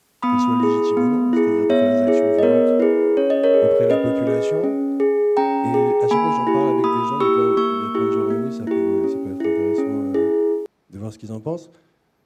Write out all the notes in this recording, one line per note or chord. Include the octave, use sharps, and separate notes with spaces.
B3 B5 D#6
E4 G#4
B3
E4 G#4
B3 C#5 E5
E4 G#4
D#5
B3 A#4 C#5
E4 G#4 B4
C#4 C#5
D#5
A#4 C#5
G#4
C#4 B4 D#5
G#4
C#4
G#4
C#4 G5 A#5
G#4
A#3 G#5 B5
E4 G4
A#3 B5 D#6
E4 G4 C#6 E6
A#3 C#6 E6
E4 G4
A#3
E4 G4
C#4
E4 G#4
C#4
E4 G#4